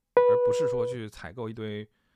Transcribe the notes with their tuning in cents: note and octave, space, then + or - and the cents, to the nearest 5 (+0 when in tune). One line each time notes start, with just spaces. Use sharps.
B4 -10